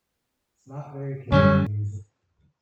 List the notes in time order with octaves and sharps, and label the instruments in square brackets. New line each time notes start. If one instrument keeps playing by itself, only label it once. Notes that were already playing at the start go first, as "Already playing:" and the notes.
[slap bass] F#2 D3 G3 [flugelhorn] C#4